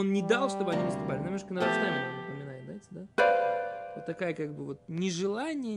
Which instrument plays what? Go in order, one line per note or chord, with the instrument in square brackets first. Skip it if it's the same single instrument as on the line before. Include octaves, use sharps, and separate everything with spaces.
[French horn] G3
[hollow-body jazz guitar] D2 C3 A#3
[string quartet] F3 G4 [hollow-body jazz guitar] A3 B3 A4
[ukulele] B4 C5 D5 F5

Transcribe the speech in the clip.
он не дал, чтобы они выступали. Немножко на Рафштайна напоминает, знаете, да? Вот такая как бы вот нежелание